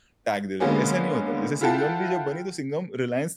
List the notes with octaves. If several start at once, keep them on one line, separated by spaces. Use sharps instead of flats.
D3 G#3 A#3 B3 C#4 G#4
E4 F4 A4 F#5 G5 A5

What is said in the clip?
टैग दे देते। ऐसा नहीं होता है। जैसे सिंगम भी जब बनी तो सिंगम रिलायंस